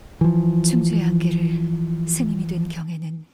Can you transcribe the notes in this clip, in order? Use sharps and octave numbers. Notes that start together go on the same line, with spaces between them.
E3 F3